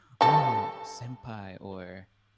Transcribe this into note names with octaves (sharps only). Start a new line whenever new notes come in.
G3 A4